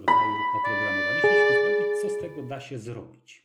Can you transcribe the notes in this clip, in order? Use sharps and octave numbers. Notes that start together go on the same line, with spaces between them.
B5
D5
G#4